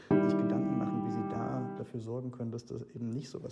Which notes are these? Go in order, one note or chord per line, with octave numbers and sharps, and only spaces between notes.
D#3 G3 E4 G4